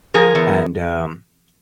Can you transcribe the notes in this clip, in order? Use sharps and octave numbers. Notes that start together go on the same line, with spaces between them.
F3 G#4 A#4
E2